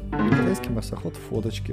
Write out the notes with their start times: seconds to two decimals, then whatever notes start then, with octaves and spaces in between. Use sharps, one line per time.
0.13 D3
0.19 G#2
0.25 A#2
0.32 C#3
0.38 B2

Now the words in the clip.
Китайский марсоход фоточки.